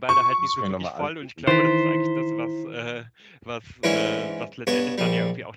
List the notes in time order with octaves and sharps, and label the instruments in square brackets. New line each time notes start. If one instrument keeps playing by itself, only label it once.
[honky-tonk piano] C#6
[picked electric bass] D#3 E3 [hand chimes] E4 B6 [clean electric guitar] C5
[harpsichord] G#2 E3 C#4 D4 E4
G2 B3 C#5 C#6
A#1 G3